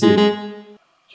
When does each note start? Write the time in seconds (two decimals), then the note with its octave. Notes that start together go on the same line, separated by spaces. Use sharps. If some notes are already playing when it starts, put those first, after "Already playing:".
0.02 G#3
0.17 G#3